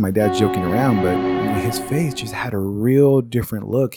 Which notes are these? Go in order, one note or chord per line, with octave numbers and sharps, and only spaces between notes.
A#2 G3 C#4 F#4